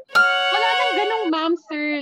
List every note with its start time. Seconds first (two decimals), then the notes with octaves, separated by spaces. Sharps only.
0.15 C#5 F#5 F6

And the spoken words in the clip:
wala nang ganong ma'am, sir.